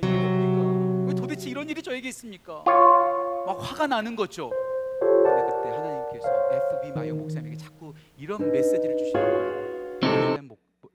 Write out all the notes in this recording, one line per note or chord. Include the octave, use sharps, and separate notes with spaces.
C3 F#3
F4 C#5
C5
F4 G4 A4 C5 C#5
A#4 D5 F#5 A5
C5 C#5 F5
D#3
D4 D#4 B4
F4 F#4 G#4 C#5
C3 A3 C4 D#4 A4